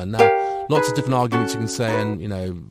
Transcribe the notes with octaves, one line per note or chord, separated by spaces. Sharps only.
G4 A#4 C#5 F5
D#4 G#4 B4
C#4 F#4 A4
D#4 F#4 B4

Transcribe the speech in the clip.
And now, lots of different arguments you can say, and you know,